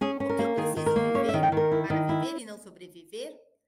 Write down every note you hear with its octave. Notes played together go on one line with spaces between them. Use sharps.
C#4 G#4
C#4
A#4
A#3
D#3 G#4
D#3
A#4
A#3
C#4 C#5
E5
D#3
G5
D#3 A#4
E4
D#3
E4